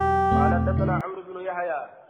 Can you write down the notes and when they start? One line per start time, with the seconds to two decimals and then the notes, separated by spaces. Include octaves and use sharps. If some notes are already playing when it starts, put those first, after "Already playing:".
Already playing: E2 B2 F#3 G4
0.31 E2 B2 A3 C4
0.77 D3 A3 E4